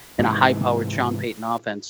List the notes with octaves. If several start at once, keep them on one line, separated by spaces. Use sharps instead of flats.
G#2 C3 E3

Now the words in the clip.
in a high-powered Sean Payton offense.